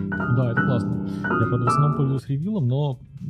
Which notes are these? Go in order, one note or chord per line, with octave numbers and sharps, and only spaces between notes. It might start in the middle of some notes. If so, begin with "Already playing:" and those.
Already playing: G2 E3 G3
F#6
D#6 F6
G2 E3 G3 E6 F#6
F#6
F2 D3 F#3 D#6 F6
D6 E6